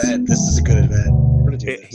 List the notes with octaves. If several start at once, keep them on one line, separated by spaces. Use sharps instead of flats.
B3
C#3 E3 G3 A#3
D#2 C#3
D#2 A2 C3 F3
D1 G#2
D2 B2